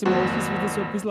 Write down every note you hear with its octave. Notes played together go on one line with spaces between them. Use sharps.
G#1 F2 F#3 A#3 F#4 C5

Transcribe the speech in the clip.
sich manches wieder so ein bisschen